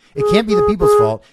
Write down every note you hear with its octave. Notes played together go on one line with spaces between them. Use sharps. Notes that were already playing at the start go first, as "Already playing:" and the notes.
G#4
G#4
G#4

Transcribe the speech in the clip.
It can't be the people's fault.